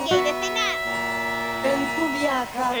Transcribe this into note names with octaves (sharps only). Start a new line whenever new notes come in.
B3 F#4 E5
A#2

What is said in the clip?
¿Qué hay de cenar? En tu viaje.